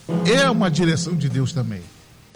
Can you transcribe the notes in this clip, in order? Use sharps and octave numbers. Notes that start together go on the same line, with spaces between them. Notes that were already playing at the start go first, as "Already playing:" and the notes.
E3 F3 G#3